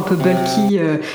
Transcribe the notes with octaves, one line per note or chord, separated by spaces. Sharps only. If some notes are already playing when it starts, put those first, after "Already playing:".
C3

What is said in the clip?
peu bulky euh,